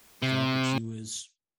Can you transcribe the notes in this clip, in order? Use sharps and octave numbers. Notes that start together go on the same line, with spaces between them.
C3